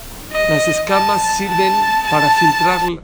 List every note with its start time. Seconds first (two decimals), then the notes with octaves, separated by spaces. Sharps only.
0.32 D#5
0.89 A5
1.47 A5
2.06 A5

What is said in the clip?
Las escamas sirven para filtrar,